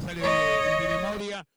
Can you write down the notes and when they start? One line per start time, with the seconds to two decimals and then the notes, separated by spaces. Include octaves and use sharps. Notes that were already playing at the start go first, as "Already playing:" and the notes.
0.21 C#5 D#5